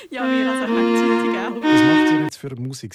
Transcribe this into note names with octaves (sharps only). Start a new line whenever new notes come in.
C4
A#3 F4
D#4 F#4